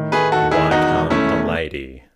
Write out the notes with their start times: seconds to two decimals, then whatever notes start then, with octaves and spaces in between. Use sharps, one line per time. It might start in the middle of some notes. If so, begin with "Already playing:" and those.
Already playing: A2 D#3
0.12 A3 G#4 B4
0.32 D#3 F#4 A4
0.51 D#3 E4 G#4
0.71 E2 D#4 F#4
0.91 E1
1.10 A3 C#4 E4
1.31 E2